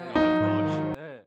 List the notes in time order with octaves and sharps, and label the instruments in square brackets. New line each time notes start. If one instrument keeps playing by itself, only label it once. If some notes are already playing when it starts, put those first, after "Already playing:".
Already playing: [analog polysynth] F3
[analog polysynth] F#3 [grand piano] D#4
[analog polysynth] G#2
D#3